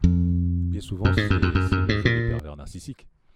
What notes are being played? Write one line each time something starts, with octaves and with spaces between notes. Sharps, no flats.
F2
F#2
G#2
F#2
F2
F#2
F#2
G#2
A#2